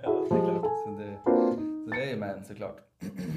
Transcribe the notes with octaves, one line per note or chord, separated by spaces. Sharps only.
E4 F#4 G#4 A4 E5
F3 G3 G#3
A4 G#5
A#3 C4 D4 F4 F#4 B4
D#4
A6 C#7